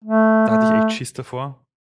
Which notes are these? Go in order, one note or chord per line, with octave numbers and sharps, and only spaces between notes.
A3
A3